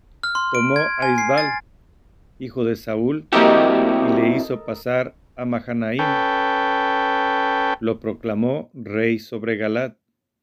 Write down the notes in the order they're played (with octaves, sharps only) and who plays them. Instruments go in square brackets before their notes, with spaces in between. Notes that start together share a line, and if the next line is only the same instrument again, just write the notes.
[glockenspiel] F6
C6
D7
G#6
G#5
C7
A6
[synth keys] A#3 G4 [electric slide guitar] C4 E4 F#4 [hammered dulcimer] A4 A#4 D#5
[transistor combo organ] C#4 A4 B4 G5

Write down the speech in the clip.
tomó a Isbal, hijo de Saúl, y le hizo pasar a Mahanaín, lo proclamó rey sobre Galat,